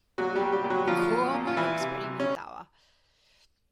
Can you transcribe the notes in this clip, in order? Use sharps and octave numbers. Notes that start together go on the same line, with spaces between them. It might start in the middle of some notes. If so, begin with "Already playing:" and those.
A#2 F#3 F#4
G3 G4
A#2
G3 G4
A#2
F#3 F#4
A#2 F3 F4
A#2
A#2
F4
E3 E4
C3
C3
C#4